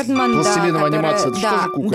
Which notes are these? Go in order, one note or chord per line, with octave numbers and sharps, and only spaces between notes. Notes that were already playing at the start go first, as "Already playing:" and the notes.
F#4 D6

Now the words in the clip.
Ардман, да, Пластилиновая которая- анимация, это да, же кукольное?